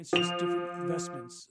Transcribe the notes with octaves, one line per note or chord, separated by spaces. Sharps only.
F3 F7